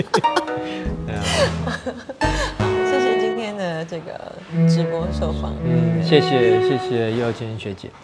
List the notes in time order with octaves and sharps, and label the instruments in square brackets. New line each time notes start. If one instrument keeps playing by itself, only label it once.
[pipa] F3 D5 A#5 [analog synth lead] D#4
[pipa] B2
[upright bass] E2 [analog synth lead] G#3
[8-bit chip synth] G1 D#4 A5
[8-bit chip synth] G#2 [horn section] D#3 A3 F#4
[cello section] E3
D2
E3
F#4